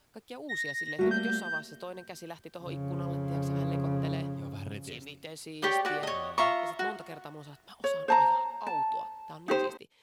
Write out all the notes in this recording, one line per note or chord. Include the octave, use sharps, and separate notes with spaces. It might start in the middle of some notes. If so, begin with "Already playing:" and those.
A#6
G3 A3 A#3 F#4
G6
F2 C#3
G4 C#5 D5 G5
F#4 D5
C#5 D#5
F4 E5 A#5 C#6
F#4
C#5
C5 A5 A#5
A5
D#4 G4 C5